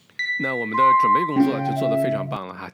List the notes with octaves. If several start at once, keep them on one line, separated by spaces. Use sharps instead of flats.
B6
C6
C#3 F4 G5
E5